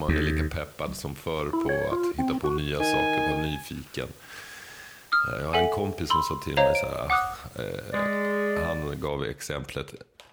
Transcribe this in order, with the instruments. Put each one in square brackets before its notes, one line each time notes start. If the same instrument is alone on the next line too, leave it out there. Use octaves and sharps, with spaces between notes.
[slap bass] D#2
[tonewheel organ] E4
C#5
F4
C4
F#4
[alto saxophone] D#3 [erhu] G#5
[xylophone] D#6 F6
A4 E5 F#5 G#5
B5 C6 E6
C5 C#5 D#5 F5 A#5
D7
F#5 D6 D#6 F#6
[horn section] G#3 [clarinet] D5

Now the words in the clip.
man är lika peppad som förr på att hitta på nya saker, vara nyfiken. Eh, Jag har en kompis som sa till mig så här, ah, eh, han gav exemplet,